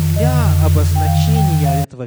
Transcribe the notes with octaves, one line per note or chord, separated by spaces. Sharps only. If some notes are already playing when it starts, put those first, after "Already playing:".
Already playing: F2 D#3
D3 D#5
F2
F2
F2
G5
D#3 F5
D#3
G5
D#3
F5